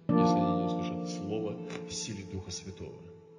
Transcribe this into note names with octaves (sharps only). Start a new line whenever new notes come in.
D#3 F3 A#3 D4 D5